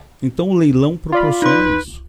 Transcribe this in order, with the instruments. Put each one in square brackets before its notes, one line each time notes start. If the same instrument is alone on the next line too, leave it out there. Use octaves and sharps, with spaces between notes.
[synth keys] F4 D5 B5
[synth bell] D#4 C6 [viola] B4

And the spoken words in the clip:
Então o leilão proporciona isso.